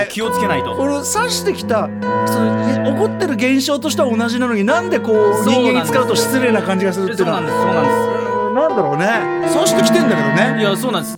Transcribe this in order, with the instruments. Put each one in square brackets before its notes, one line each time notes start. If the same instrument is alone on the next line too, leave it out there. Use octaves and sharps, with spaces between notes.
[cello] F#2 [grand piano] B4
[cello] F2
G#2
[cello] A2 [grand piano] B4
[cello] G#2
[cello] G#2 [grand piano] A#4
[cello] A2 [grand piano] B4
[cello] A2
[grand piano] A#4
A#4
A4
[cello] A2 [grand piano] A#4
[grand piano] B4
A#4
B4
A#4
B4
G4
[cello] D#3 [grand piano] F4
[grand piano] E4
[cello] E3
[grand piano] A3
A#3
[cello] D#3 [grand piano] A3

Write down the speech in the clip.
こう気をつけないと。これ刺してきたそのい起こってる現象としては同じなのになんでこう人間に使うと失礼な感じがするっていうのは。そうなんですそうなんです。うんなんだろうね。刺してきてんだけどね。いやそうなんです。